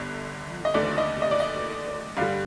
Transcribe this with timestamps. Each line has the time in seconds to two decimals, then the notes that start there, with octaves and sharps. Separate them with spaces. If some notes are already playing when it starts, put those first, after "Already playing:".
Already playing: G1 G2 D3
0.65 D#5
0.74 F1 D#2 D3 A3 D5
0.98 D#5
1.22 D#5
1.31 D5
1.40 D#5
2.17 G2 D3 G3 F5